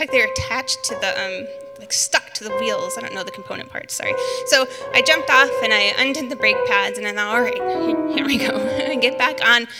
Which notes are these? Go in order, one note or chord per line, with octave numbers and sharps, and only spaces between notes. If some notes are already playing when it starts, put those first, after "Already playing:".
C5
C#5
C5
C5
B4
C#5
C5
C#5
B4
C5
C5
B4
B4
F#4
E4
D#4
C#4
C4
D4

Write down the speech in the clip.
like they were attached to the, um, like stuck to the wheels. I don't know the component parts, sorry. So I jumped off and I undid the brake pads and I thought, all right, here we go. and get back on.